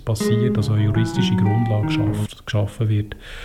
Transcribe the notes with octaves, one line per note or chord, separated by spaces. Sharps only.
G#3
C#2
C2
E3
F#3
G4
D#3
G#2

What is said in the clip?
passiert, also eine juristische Grundlage geschaffen wird,